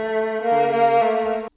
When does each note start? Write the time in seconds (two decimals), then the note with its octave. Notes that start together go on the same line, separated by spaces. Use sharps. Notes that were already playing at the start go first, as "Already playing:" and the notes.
Already playing: A3
0.42 A#3
0.72 A#3
1.01 A3